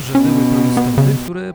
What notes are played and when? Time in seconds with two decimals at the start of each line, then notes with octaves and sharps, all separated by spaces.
0.15 B2 C#4
0.77 B3
0.98 C#3